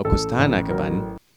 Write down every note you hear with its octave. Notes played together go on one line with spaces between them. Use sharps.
A1 A4
A1
F#3 A#4